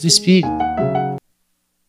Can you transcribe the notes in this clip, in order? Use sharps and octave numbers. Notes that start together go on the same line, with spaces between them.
G#3
D#2 G#5
F#5
C#3 F#3 E5
F#5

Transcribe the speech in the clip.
do Espírito.